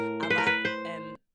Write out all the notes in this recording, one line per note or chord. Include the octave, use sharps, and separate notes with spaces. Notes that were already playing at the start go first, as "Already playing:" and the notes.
Already playing: A2 A#4
C5
B4
A#4
B4
C5